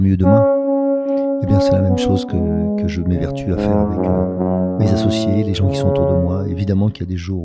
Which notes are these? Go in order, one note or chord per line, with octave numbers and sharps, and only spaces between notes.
C#4
C#4
C#4
C#4
B3
G#3
C#3
G#2
F#2
F#2
A2
C#3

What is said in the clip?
mieux demain. Eh bien, c'est la même chose que, que je m'évertue à faire avec euh, mes associés, les gens qui sont autour de moi. Évidemment qu'il y a des jours